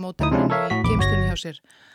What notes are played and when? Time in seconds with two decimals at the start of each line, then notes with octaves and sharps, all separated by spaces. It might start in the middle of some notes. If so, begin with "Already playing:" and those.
0.20 D2 D#4 E4 D#6
0.31 C3 G#3 C#4 D4 E4 F4
0.50 A4 A#4 C#5 E5 F5
0.70 A2 F#4 B6
0.84 A#1 E2 B5 D6
0.98 G1 F#4 C#5 A#6